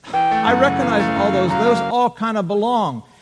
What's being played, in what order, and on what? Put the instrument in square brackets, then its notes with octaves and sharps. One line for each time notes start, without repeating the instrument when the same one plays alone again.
[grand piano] E3 [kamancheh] G5
[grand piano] A3
[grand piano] F#2 [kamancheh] F#5
[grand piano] C#3
[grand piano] E3 [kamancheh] F5
[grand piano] A3
F#2
C#3
[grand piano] F#3 [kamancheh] F5
[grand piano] A#3